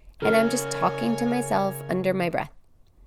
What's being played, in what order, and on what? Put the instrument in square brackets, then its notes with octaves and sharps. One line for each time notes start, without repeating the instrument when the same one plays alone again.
[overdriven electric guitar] C#3 F#4 [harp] A#4 [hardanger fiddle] C#5 G#5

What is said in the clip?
and I'm just talking to myself under my breath.